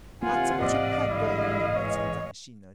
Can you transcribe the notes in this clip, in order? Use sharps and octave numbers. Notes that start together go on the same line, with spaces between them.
C3 A#3 F4 F#5 G#5
A1 G#2 D5 D#5 F5
D3 G3 G#3 E4
E3 G#3 C#5